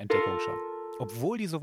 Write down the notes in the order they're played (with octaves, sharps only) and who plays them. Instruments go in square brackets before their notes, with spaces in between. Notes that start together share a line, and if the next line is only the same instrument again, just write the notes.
[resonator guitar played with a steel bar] F4 A4 A#4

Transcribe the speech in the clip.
Entdeckung schon. Obwohl die so